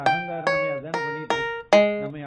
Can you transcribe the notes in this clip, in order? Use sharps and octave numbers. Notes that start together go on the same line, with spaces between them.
G5
C#5
A#4
A#4
G#3